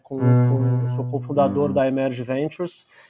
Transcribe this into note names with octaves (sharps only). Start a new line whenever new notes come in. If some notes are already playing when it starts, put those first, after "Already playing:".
B2
B2
G2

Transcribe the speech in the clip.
Com, com, eu sou cofundador da Emerge Ventures,